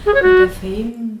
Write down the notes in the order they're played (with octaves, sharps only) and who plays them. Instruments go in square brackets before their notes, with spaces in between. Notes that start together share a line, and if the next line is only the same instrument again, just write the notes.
[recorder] G#4
C#5
F#4